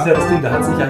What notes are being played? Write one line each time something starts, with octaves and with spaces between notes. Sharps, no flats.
B1 G2 F3 G4 A5 E7
F2 G#2 D#3 B3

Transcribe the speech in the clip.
ist ja das Ding. Da hat sich ja